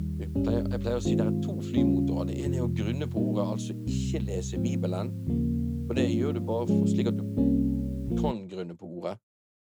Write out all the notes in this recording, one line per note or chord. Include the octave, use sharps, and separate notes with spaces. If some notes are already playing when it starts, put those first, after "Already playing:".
Already playing: D#2 D#3 G3
G#1 G2 G3 C#4
G2 D#3 G#3 C4 F4
D#2 C#3 G3 C#4 F4
F2 C3 F3
A#2 G3 A#3 D#4
C#2 C3 G3
G#2 F3 C4
D#2 C#3 F3 A#3
G2 F3 A#3 C#4 F4
G#2 F3 G#3 C#4
C2 C3 G3 A#3 C#4
A#1 F3 A#3